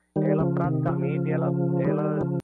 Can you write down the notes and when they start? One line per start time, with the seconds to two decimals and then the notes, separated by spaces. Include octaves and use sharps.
0.16 D#3 G3
0.39 C#3 F3
0.64 C3 D#3
0.88 C#3 F3
1.85 D#3 G3
2.21 C#3 F3